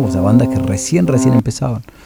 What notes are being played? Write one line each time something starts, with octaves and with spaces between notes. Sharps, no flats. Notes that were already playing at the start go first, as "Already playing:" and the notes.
Already playing: C3
C3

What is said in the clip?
O sea, bandas que recién, recién empezaban.